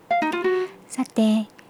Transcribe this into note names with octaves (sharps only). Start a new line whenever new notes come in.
F5
D#4
F4
F#4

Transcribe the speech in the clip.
さて